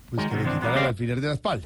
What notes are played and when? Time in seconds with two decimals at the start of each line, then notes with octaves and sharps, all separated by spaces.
0.18 D#3 F#3 G#3
0.31 C3 D#3 F#3
0.44 D#3 E3 C4 D4
0.62 G3 A#3 B3
0.75 C4 G4 C5 D5 D#5 F5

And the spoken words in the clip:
Pues que le quitara el alfiler de la espalda.